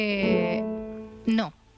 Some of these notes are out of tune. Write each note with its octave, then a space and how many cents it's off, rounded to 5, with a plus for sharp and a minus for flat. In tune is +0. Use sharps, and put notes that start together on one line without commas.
A3 -10 B4 -5